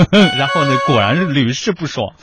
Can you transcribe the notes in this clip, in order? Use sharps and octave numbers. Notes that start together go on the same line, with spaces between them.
F#5
C#5